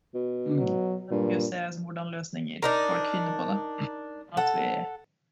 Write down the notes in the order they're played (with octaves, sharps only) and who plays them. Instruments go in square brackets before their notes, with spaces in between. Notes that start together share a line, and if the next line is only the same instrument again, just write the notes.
[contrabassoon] B2
[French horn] F#3
[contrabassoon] G2 [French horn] A#2
[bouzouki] D4 D#4 A#4
A4 F#5